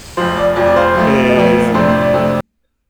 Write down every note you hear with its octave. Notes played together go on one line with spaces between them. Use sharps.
F1 F2 F3 C5
D5
F1 F2 F3 D5
D5
C5 F5
F2 F3 A3
F2 F3 A3
F2 C3 A3 D4 C5
C5
D5
F2 C3 A3 D4